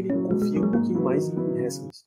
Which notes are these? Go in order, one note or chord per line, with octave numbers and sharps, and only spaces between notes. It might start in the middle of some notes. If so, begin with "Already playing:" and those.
Already playing: A#2
F#3 A#3 C#4 E4
B2 G#3
G#3
F#3 A#3 C#4
G#3
G#2 A#3
F#3 B3 E4
D#3
F#3 B3 E4
C#3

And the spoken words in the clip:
ele confia um pouquinho mais em Haskins.